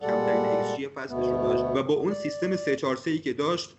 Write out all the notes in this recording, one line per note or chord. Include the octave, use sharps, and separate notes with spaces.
A#2 G3 G#3 A4 D5 F#5
D2 B2 A3 B3
D5